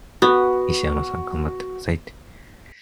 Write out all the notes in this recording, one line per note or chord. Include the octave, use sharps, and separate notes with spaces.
B3 F#4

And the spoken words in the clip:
石山さん頑張ってくださいって。